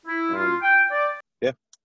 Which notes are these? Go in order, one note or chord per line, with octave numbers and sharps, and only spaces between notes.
E4
F4
G5
D5